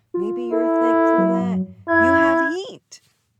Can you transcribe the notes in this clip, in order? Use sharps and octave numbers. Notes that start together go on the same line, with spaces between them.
F4
E4 A4
F#3
E4 G#6